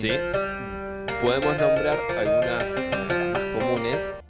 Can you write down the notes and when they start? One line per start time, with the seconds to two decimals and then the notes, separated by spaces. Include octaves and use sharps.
0.09 F3
0.34 G3
1.08 A#3
1.26 C4
1.42 F3
1.58 D#3
1.76 F3
1.92 A#3
2.09 F3
2.25 D#3
2.42 F3
2.60 G3
2.77 C4
2.92 G3
3.10 F3
3.35 G3
3.60 C4
3.76 A#3
3.93 G3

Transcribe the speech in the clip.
¿sí? Mm, Podemos nombrar algunas, bueno, las más comunes.